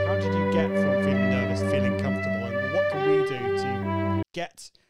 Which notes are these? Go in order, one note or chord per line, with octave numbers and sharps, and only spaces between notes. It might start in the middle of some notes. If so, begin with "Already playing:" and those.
Already playing: G2 G3 D5
B4
D5
E5
D5
E5
D5
G4
G2 G3 G4
E4